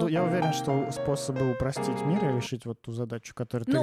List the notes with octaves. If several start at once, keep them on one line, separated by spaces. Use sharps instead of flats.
C3 D#3 A#3 F5
G5
F5
C#5
C5
C3 G3 A#3 G#4
G#4
G#4